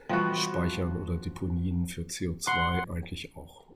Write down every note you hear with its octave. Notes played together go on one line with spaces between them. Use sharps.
E3 F3 G3 B3 F#4 G5
F#5 C6